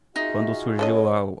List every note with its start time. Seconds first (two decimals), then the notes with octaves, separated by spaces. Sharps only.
0.16 D#4 F4 F#4 G#4 E5
0.79 C#4 A4 C#5 D#5